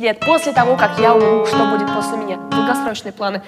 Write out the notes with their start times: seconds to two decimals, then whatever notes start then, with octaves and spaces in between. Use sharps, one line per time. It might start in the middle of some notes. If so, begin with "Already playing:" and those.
0.22 E5
0.56 F3
0.78 D4
0.97 A3
1.20 G#3
1.52 C#4
1.87 F4
2.52 C#4